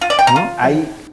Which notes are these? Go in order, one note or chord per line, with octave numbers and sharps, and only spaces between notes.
F4
D5
G5
A#5
F4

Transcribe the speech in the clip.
¿no? Hay,